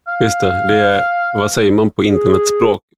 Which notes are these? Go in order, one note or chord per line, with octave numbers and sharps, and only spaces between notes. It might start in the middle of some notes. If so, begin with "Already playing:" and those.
F5
G#4